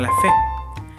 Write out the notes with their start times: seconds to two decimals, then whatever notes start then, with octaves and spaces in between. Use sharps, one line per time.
0.08 C6
0.18 C6
0.28 A5